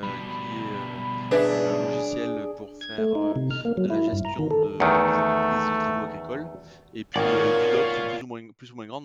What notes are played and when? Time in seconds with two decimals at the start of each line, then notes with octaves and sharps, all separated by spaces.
0.03 B2 G3 B5
1.31 D4 G#4 B4 C#5 E5
2.81 G#6
2.98 A3
3.15 D#4
3.36 C3
3.51 F6
3.65 A#3
3.77 F#3
3.90 E4
4.13 G2
4.25 A#5
4.39 D#3
4.51 A4
4.80 E2 D#3 A3
7.16 G#1 F4 A#4 C#5 D5 F5